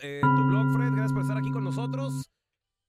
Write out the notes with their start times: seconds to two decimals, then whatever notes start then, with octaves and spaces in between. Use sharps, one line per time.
0.23 C#3 C4 B5 F6